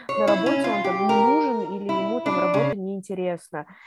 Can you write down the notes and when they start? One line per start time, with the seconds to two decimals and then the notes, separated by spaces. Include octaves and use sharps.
0.09 C#5
0.27 E4
0.46 C#4
0.64 F4
0.84 G4
1.09 A#4
1.89 E4
2.26 D4
2.54 C#3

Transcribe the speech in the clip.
на работе он там не нужен или ему там работа неинтересна.